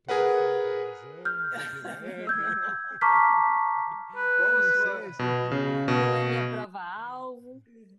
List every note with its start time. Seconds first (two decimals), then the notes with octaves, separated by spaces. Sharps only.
0.08 G#4 A#4 B4 F#5
1.25 F6 G6
2.27 E6 G6 G#6
3.01 A5 A#5 C#6 D6 F6 B6
4.16 B4
5.19 B2
5.51 C#3
5.88 B2